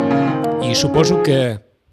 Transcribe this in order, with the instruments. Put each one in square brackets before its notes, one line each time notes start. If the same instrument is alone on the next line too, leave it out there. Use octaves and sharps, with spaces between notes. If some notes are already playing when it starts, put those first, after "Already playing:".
Already playing: [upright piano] A#2 D#3 F3 [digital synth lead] C#4
[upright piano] C#3
[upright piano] D#3 [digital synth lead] C4
[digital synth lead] A#3
C4
C#4
[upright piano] F3 [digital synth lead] G#4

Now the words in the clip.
I suposo que